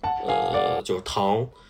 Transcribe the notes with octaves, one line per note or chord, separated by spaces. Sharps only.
F#5 A5
F5 G#5
D5 F#5